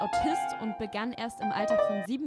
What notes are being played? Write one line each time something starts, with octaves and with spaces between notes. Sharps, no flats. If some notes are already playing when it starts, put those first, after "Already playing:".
Already playing: G#5 A5
F5
F#5
G5
G5
D#5
D#5
D5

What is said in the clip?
Autist und begann erst im Alter von sieben